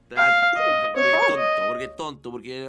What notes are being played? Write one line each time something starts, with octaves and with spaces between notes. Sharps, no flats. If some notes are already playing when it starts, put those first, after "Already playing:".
F5
D#5
C#5
D#5